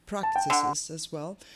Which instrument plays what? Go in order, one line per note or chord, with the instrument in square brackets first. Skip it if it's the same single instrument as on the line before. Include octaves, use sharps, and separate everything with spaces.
[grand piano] A5
G5
[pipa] D3 [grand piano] F#5